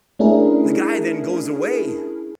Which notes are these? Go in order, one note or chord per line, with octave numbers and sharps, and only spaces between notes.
A3 C#4 D4 E4 G#4 A#4